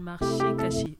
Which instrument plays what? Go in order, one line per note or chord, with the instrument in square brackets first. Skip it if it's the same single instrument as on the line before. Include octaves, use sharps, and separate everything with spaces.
[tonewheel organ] C3 A3 E4 [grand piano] G4
[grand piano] G4
A4